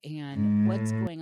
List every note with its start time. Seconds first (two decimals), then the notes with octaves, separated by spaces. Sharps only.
0.34 G#2
0.65 A2